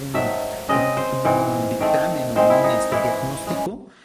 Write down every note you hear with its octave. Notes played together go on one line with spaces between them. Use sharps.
G#2 D#3 F#3 A3 E5
C#3 G#3 C4 D#5
C5
G#2 E3 C4
D#3 A3 C4
D#3 G#3 C4 C5
E4
D#4
G#2 E3 G#3 E4
C#3 E3 G#3